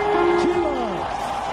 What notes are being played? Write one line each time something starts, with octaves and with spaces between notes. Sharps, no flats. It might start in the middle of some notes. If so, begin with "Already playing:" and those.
Already playing: G#4
F4